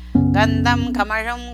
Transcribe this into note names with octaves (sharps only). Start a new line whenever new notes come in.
F#2 C#3 B3 C#4